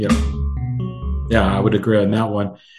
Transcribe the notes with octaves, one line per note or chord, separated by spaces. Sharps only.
C#2
C#2
B2
F#3
C#2
C#2
B2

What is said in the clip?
Yeah, yeah, I would agree on that one.